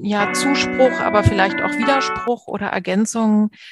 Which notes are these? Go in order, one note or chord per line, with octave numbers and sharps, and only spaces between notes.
F#3 B3 D4 F#4
E4
D4
F#4 A4